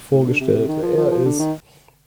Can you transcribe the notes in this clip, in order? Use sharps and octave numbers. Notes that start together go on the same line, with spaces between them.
A2
D3
C3
C3
D#3
F3
F3
F3
D3
D#3